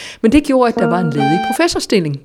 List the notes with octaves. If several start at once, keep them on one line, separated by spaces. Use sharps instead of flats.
A#3 F6
A3 G5